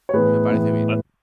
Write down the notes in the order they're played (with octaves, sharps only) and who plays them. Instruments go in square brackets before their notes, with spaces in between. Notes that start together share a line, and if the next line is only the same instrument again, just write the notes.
[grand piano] C#5
A2 E3 B3 G#4 B4
A2 E3 B3